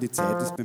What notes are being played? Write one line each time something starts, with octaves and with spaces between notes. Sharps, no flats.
F3